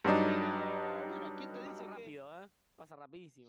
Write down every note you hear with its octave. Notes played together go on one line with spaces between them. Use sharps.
G2 F#3 D4 D#4